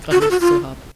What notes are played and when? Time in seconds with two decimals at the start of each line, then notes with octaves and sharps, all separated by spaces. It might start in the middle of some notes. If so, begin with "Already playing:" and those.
0.11 F#4
0.21 A4
0.31 F#4
0.41 F4